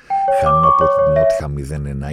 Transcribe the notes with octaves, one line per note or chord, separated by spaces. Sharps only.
G5
C#5
D6
C#6
C#5
C#5
E5